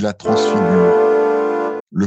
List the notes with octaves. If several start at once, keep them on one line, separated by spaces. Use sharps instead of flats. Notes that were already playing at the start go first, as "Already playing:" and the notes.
A#2 G3 A3 B3 D4 F4
A3
A3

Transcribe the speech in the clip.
la transfigure. Le